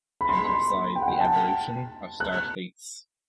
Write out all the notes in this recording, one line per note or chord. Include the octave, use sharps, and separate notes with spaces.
B5
C6
B5
C6
B5
G5
F#5
G5
A5
F#6